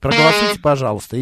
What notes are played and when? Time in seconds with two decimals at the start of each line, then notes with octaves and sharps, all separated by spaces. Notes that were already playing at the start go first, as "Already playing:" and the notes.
0.12 A#3
0.30 G#3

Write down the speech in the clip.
Проголосуйте, пожалуйста.